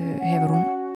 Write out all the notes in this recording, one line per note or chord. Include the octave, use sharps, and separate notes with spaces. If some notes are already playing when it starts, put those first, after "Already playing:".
Already playing: C#4
F#5
F#4
F#5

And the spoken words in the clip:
hefur hún